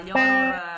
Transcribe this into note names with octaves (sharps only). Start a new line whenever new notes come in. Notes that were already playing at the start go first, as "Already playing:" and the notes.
C4